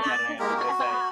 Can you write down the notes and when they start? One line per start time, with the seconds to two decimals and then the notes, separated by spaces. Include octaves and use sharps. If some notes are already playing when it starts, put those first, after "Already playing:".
0.03 D5
0.39 G#3 A#3 G4 A#4
0.57 F#4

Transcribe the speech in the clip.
Homem-Aranha um desenho.